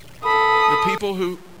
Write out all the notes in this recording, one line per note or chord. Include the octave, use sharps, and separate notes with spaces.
A4 B5 D#6